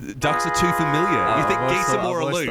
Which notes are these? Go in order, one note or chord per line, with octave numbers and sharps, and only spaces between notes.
F4 G#4 B4 D#5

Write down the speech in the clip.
Ducks are too familiar. you think geese are more aloof?